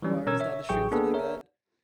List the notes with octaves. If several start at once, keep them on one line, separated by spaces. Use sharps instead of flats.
E3 F#3 G3 C#4
B2 C#4 A#4 C#5 E6 G#6
C#5 E5
A1 F#3 G#4 G5 C#6
A#3 B3 D4 G#4 A4 B4
A#4 C#5 E5